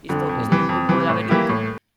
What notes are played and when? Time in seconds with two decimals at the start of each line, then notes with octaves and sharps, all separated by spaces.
0.09 F2 D3
0.29 F2
0.49 C3 E3
0.69 F2
0.89 C3 E3
1.09 A2
1.29 E3 A#3 E4 G4
1.49 A2